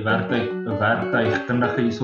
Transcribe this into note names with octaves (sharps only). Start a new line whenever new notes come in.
F#3 A#4
D4 G4
F#4
F#3
D4
F#3
F#4
D4
F#4
C#4 G4
E3
G#4
E4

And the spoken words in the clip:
werktuig werktuigkundige hier